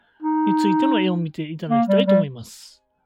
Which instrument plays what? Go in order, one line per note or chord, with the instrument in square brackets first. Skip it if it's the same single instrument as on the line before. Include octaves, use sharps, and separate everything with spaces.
[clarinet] D#4
A#3
G3
G3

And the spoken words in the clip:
についての絵を見ていただきたいと思います。